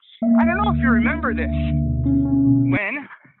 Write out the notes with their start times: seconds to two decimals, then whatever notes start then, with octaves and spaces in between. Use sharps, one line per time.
0.22 A#3 E5
0.42 D2
0.63 D3
0.83 A#3
1.04 D4
1.24 D2
1.45 D3
1.64 D3
1.86 B2
2.06 C#4
2.25 C#4
2.46 B2